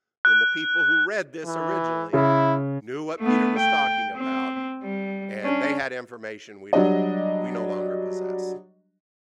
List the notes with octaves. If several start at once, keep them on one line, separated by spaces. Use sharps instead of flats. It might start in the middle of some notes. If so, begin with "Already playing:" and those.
F#6
E3
C#3 E4
A3 B3
G5
C4
G3
C#4 D4
F#3 G3 D4 D#5